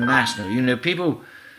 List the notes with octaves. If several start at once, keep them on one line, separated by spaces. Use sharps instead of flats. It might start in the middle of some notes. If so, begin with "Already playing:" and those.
G6
D#6
B5
A#5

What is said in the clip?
National. You know, people,